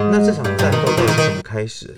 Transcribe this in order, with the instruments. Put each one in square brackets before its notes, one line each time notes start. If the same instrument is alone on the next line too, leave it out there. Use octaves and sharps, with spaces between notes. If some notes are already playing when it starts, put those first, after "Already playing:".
Already playing: [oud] G#2 G#3
G2 G3
G2 G3
D#3
D#3
F2 F3
D#3
D#3